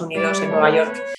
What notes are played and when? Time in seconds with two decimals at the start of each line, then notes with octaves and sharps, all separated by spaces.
0.14 G3 D5
0.29 D5
0.39 C#5
0.51 A3
0.63 B4
0.87 B3 C#5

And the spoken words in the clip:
Unidos, en Nueva York,